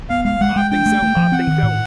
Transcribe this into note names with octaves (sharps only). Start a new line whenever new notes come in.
B3 F5
G#3 F5
G#3 F#5
G#3 G5
D4 G5
A3
A3
F3
C4 F#5
D#3
A2